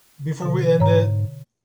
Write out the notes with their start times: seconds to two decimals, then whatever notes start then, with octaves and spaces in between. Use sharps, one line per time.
0.42 B2 D3
0.80 G#2 C#5 A#5